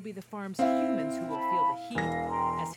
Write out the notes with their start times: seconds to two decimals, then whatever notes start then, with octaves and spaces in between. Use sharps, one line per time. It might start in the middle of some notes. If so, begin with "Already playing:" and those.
0.59 C4 E4 F5
1.29 A5 B5
1.95 E1 E3 F5 A#6
2.29 G5 A#5 C6